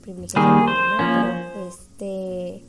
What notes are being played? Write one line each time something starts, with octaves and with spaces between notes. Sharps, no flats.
D#3 G3 A#3 G#4
C5
F3 A#3 C#4